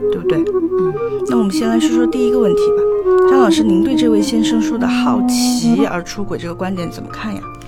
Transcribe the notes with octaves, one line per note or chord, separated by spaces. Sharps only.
G#4
F#4
E4
G#4
F#4
E4
F#4
G#4
A#4
G#4
F#4
G#4
F#4
D#4
F#4
E4
D#4
E4
A#4
G#4
F#4
E4
D#4
E4
D#4
C#4
D#4
B3
A#3
C#4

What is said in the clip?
对不对？嗯，那我们先来说说第一个问题吧。张老师，您对这位先生说的好奇而出轨这个观点怎么看呀？